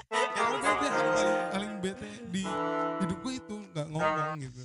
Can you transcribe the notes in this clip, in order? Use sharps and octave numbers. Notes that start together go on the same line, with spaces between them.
A3 B3
G#3 A#3
F#3 G#3
D#3 F3
D3 E3
D#3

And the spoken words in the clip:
ya kalau bete hal paling paling bete di hidup gue itu nggak ngomong gitu